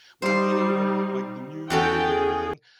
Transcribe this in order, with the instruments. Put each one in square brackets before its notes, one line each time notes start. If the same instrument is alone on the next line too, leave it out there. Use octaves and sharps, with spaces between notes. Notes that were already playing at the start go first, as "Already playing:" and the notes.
[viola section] G3 D#4 [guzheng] C5 F5
[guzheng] E2 C#4 A4 [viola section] F#4 G5
[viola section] G#4